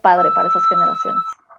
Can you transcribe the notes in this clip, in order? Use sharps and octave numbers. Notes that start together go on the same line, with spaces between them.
E6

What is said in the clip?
padre para esas generaciones.